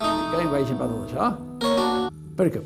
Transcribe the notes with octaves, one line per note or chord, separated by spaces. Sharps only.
A3 D#4 D#6
B3
A#3 A#4 C#5
D4 F#4